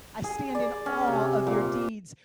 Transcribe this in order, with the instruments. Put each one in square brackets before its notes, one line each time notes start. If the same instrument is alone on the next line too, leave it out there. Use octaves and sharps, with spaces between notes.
[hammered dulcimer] G#4
D5
C#4
C3
A#2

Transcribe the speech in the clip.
I stand in awe of your deeds.